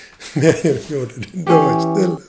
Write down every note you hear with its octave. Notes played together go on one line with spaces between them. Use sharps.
E3 C#4 G4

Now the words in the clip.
Men jag gjorde det då istället.